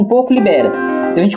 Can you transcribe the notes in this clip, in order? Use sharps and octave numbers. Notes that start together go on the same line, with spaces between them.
G4
F4
C4
D#4
G4